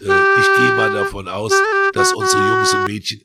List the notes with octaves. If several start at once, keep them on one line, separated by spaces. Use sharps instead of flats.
G4
G4
A4
G4
F#4
G4
F#4